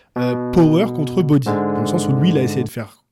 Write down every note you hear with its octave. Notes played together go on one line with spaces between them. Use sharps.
B2
G#2 D3 G#3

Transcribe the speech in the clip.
euh, power contre body, dans le sens où lui, il a essayé de faire.